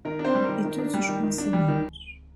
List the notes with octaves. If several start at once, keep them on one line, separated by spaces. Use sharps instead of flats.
D#3 A#4
D4
C4 C5
G3
D#3 A#4
D#3
D4
G3
D#3
D#3
D4
G3
D#3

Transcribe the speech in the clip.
e todos os conhecimentos